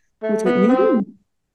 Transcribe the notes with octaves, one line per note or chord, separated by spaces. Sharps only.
A3
B3
C4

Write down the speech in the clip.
moeten we het nu doen?